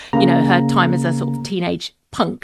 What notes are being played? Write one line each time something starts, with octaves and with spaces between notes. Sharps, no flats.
C#3 A#3 A#5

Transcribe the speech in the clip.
you know, her time as a sort of teenage punk.